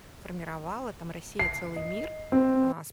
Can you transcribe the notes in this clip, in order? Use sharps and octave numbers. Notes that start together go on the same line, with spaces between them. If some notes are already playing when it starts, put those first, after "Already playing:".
C7
D#5
C4